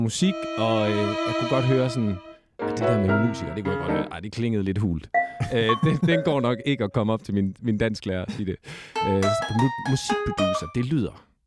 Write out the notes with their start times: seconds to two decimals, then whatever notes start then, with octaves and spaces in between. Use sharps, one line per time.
0.22 E4 D#5
2.59 G#2 A#3
2.81 E4 F#4 B4 C#5 E5
3.08 C3 E4 A#4 F6
3.65 C#3
3.88 D3 G3 A#3 D#4 A4
5.14 F5
5.69 C#6
6.12 C#5
8.96 A4
9.22 E5
9.42 G#5
9.59 A#5
9.85 G#5
10.09 G#4
10.38 D#5
10.55 D6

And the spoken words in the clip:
musik, og øh, jeg kunne godt høre sådan, at det der med musiker, det kunne jeg godt høre, ej, det klingede lidt hult. øh, den, den går nok ikke at komme op til min, min dansklærer og sige det. Øh, musikproducer, det lyder...